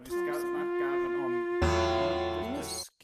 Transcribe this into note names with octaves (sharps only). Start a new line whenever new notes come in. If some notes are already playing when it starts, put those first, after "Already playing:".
F4
E2 A2 F#3